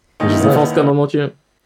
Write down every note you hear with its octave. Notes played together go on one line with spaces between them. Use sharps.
D#2 D#3 D#4
E4
B3 D#4